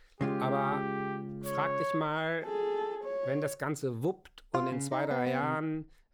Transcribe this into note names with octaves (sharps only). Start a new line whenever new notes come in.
C#3 G#3 F4 G4
C#5
G#4 A4
C#5
F4
C#3
D#4
B3
B3
C3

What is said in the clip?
Aber frag dich mal, wenn das Ganze wuppt und in zwei, drei Jahren